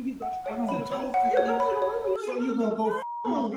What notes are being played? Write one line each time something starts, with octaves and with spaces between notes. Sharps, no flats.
F#5
C#5
B5
C#5
F#5
C#5
B5
C#5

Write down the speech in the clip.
You go straight to the talk room. You you. go to the room. You So ain't you gonna the go phone.